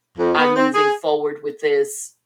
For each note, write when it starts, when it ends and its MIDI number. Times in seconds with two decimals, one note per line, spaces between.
0.19 0.33 41
0.38 0.52 59
0.56 0.68 60
0.74 0.92 68